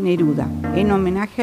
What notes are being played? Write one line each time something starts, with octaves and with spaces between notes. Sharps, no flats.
D#3 A#3 D4
F2
D#3 A#3 D4
D#2